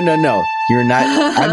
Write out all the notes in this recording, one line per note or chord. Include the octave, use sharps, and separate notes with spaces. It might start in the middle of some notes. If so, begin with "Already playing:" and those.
Already playing: A5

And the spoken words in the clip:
no, no. You're not, I'm